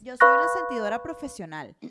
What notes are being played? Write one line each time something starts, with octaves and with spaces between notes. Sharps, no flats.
B4 F5 B5 C#6 F#6 A#6